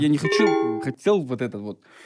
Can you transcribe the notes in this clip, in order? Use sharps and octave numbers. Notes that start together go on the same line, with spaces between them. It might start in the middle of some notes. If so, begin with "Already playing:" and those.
G4
G#4
E4
G5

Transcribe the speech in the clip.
я не хочу, хотел вот этот вот,